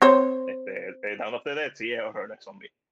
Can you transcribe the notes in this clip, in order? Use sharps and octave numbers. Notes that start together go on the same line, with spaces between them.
C4 C5 C#5